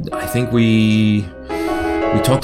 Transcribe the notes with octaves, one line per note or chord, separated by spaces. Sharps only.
D#4 F#4
E4 G#4
D#4 F#4
E4 G#4
C#5 E5
C#5 E5